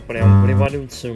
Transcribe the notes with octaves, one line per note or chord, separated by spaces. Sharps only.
G2